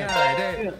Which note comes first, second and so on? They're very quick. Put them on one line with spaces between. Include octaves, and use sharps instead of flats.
A#5 F5 C5